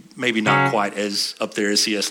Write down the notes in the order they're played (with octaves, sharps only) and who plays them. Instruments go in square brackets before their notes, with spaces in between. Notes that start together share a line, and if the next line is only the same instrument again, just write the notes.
[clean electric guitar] C#3 F#3 C#4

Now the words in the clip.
maybe not quite as up there as C.S.